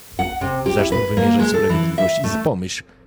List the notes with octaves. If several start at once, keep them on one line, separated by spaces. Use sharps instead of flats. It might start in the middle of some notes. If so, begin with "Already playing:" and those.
F#5
C3
G4
E4
B4
A#3
G#3
A4
E3
E5
A3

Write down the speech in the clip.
zaczną wymierzać sprawiedliwość i pomyśl,